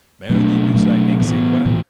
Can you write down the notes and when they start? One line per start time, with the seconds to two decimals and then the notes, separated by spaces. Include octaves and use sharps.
0.30 B2 F#3 A3 D4
0.74 B2 F#3 A3 D4
1.20 A2 E3 B3
1.65 A2 E3 B3